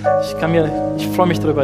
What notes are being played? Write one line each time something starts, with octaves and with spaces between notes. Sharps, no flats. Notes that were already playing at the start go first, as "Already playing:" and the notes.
C#5 D5 F#5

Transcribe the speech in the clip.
Ich, kann mir, ich freue mich darüber.